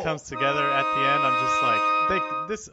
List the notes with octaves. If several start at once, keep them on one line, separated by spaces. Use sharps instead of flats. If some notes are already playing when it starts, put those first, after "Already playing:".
D#4 C5 D#6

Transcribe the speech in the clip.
it comes together at the end, I'm just like, they this.